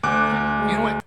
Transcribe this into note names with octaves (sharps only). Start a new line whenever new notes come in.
D2 D6 F#6
D2
G#3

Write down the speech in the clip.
you know what?